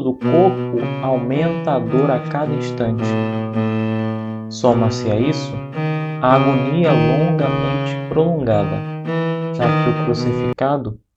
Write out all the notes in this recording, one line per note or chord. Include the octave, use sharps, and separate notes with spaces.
B2
C#3
E3
D#3
B2
A2
A2
B2
C#3
D#3
C#3
D#3
C#3
D#3
E3
D#3
B2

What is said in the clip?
do corpo aumenta a dor a cada instante. Soma-se a isso a agonia longamente prolongada, já que o crucificado